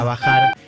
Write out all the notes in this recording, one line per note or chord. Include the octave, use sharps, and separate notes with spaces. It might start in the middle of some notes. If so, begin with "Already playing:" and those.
G5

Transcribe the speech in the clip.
a bajar